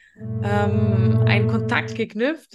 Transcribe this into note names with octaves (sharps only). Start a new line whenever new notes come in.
G2 A#2 A3